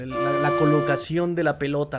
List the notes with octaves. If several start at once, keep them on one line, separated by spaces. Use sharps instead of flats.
F4 D5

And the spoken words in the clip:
la, colocación de la pelota.